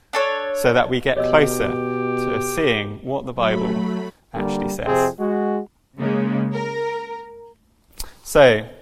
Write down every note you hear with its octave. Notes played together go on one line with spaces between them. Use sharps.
D4 A4 C#5
B2 G4 C#5 D#5 E6
F#3 A3 B5
D3 G3 A#3
F2 C3 C4 G#4
G#3 F#4
C#3 G#3 A#3
A#4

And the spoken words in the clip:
so that we get closer to seeing what the Bible actually says. So,